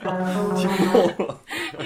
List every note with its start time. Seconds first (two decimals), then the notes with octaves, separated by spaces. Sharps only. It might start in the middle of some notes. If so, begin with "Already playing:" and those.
0.05 F#3
0.20 F#3
0.35 G#3
0.50 F#3
0.64 G3
0.85 F#3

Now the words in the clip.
뒷모.